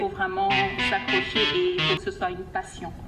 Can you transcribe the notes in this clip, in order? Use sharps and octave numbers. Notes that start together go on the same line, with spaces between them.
C3
B2
C3
D3
D#3